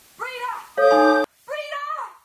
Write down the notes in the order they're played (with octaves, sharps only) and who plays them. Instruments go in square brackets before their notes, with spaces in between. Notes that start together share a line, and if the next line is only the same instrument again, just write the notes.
[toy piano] A4 C#5 F5 [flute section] D6 D#6 G6
[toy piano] D#4 G#5 C6